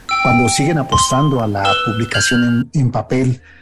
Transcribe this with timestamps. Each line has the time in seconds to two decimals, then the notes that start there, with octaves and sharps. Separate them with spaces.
0.09 G5 E6
0.92 C6
1.65 B4 E6 E7 G7
2.14 F6 G6 G#6 F7 F#7